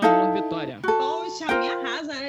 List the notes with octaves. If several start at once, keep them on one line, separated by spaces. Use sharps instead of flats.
D#4 E4 A4 F5
F#4 A4
F4 A#4 C5 G5